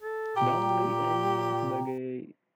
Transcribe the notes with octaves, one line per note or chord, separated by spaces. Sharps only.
A4
A#2 G4 G5 A#5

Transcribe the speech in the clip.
Down deh anjing sebagai